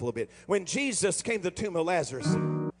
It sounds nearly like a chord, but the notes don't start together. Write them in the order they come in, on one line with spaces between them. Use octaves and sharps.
D4 D#3 F#3 A#3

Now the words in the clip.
a little bit. When Jesus came to the tomb of Lazarus,